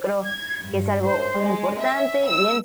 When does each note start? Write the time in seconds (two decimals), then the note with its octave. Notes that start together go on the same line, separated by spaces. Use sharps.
0.24 G#6
0.62 G2
1.05 C5
1.38 G#3
1.79 E5
2.26 E6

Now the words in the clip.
creo que es algo muy importante y en